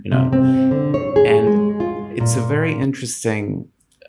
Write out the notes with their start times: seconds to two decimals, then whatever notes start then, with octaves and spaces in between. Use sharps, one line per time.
0.11 C3
0.33 C4
0.71 D3
0.94 C#5
1.16 G#4
1.47 G#3
1.80 F4
2.20 A#2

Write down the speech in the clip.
you know, and it's a very interesting.